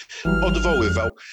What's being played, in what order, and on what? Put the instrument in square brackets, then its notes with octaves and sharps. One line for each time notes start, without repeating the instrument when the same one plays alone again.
[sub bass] G#1 [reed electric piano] E3 F#3 G3 [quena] F6
[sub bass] F2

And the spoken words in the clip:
odwoływał.